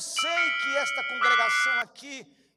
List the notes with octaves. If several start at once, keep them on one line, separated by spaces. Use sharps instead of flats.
E6 D7 F#7
E6 F6 B6 C#7 D7
D6 E6 F#6 B6 C7